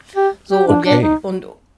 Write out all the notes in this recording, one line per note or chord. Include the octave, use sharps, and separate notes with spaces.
G4
G4
D4
D4
D#4